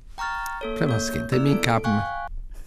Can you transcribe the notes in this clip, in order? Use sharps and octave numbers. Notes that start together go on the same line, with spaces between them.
G5 A#5 C#6 F6 A6
A#3 A4 C#5
A#3 C#5 G6
B3 E4 D5 E6
A4 D7
F5 G5 G#5 C#6 F#6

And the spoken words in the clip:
O problema é o seguinte: a mim cabe-me